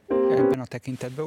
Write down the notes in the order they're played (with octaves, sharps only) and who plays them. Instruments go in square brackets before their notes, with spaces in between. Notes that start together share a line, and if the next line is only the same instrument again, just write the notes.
[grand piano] A#3 C4 [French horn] G4
[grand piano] B3 C#4